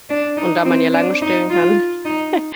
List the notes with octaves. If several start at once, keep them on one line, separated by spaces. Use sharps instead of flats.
D4
D#4
C4
D4
D#4
F4
D#4